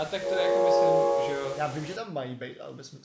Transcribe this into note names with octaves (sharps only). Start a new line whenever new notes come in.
F4 G#4 A#4 C#5